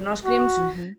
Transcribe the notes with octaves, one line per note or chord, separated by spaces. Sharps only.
F#4